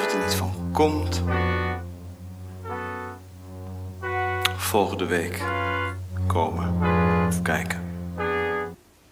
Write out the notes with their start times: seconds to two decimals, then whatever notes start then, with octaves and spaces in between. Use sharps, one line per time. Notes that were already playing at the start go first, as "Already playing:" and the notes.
Already playing: A3 D4 G#4 B4
0.22 F#2
0.57 F2
1.26 B3 D4 F#4
1.95 F#2
2.64 B3 F#4 A4
3.33 F#2
4.02 F#2 F#4 B4 F#5
5.40 C#4 F4 B4 F5
6.09 F#2
6.43 F2 G#2
6.79 D4 F4 G#4 B4
7.48 F2
8.16 B3 D4 G#4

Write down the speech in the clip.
het er niet van komt. Volgende week komen of kijken.